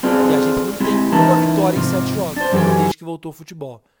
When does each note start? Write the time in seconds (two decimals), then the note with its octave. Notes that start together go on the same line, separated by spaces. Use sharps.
0.03 C4 D4 F4 G#4 A4
0.80 G#3 C4 E4 G4
1.12 E3 C#4 D#4 E4 A#4 A5
1.75 G#2 C3 F3
2.36 D4 C5
2.52 F#2 E3 G4 A4 G5 G#5